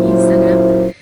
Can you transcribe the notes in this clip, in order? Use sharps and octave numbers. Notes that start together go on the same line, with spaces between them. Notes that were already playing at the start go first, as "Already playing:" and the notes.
Already playing: A#2 F#3 A#3 C#4 E4 C5